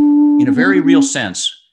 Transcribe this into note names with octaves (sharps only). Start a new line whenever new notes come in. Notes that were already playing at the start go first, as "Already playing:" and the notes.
Already playing: D4
C#4
B3
C#4
D4
C#4